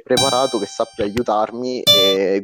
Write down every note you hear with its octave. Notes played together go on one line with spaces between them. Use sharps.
G5
D5